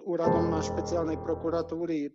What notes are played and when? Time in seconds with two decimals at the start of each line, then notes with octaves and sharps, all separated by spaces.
0.24 E1 F2 G#3 C5 A5